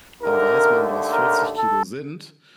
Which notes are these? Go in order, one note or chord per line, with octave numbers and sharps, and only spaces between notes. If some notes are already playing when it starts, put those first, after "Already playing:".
D#2 D3 A3 A#4
A#4
A4